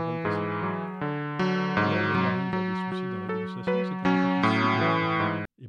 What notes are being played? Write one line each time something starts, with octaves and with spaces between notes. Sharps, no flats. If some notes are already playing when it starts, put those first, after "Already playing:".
Already playing: E3
G#2 G#4
F#3
D3
F#3
G#2
F#3
F#3
F#3
F#3 A4
F#3 B4
F#3 C#4
A2
E3
G#2